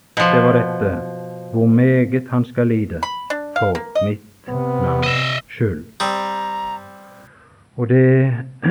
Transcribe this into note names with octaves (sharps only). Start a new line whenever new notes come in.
B2 F3
B5
D4
F5
A#3
D#5
C3 B3
D#5 E5
G3 C4 A#5 D#6